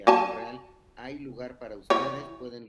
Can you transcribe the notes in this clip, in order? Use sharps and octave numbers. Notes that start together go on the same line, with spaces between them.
F#4 G#5 A5
E3 C#5